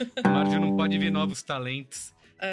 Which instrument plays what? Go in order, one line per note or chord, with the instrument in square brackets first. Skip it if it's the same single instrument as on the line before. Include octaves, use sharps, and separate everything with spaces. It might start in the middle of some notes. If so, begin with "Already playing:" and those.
[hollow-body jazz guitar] G2